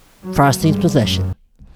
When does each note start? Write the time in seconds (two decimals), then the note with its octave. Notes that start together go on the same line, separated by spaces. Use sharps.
0.23 F#3
0.60 G2 G3 G#3
1.00 F#2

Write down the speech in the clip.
Frosty's possession.